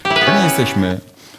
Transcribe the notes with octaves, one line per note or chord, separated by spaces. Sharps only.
G4
E4
B4
B3
C#4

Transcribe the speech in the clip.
że nie jesteśmy